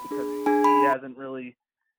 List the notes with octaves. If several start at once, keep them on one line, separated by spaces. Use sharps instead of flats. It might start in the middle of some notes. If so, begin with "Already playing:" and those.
Already playing: B5
D4 G#4
D4 G#4 G#5
B5